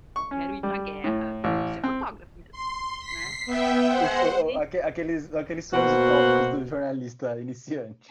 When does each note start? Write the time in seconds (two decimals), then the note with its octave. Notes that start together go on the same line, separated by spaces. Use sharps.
0.16 C#6
0.31 C#4
0.63 G3
1.04 A2
1.44 A1
1.84 C4
2.51 C6
3.00 B6 C7
3.46 B3 E5 G5
3.88 C5 F#5
5.73 B2 A#3 F#4 C5 F#5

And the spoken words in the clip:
Quero ir pra guerra, quero ser fotógrafa mesmo, né? aí... aqueles, aqueles sonhos utópicos do jornalista iniciante.